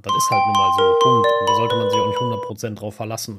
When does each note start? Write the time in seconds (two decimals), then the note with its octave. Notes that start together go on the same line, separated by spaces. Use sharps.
0.09 C6
0.32 G5
0.55 C6
0.78 A#4
1.01 C6
1.24 D5
1.47 B5
1.70 B4
1.93 B5
2.16 B5